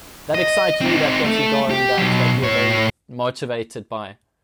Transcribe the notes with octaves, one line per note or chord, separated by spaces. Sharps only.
D#5
C4 D#4
A3
G4
B2 F#3
A2 C#5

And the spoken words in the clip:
that excite you, that get you going, that that you're very motivated by.